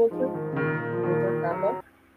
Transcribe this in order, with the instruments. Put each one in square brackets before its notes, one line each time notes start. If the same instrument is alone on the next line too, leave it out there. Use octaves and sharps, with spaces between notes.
[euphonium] G#2 [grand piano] F3
[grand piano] D#3
C#3
[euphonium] A#2 [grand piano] D#3
[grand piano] F3
D#3
D#3
F#3